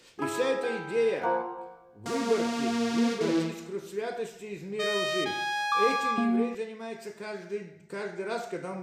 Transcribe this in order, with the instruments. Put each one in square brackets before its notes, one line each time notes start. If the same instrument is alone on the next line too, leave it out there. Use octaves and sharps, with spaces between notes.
[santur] E4 G#4
G5
F3 A#3 F#5
[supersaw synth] A#3
E3
[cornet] D#5
G#5
[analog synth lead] D6
A#3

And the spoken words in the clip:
И вся эта идея выборки, выбрать искру святости из мира лжи, этим еврей занимается каждый, каждый раз, когда он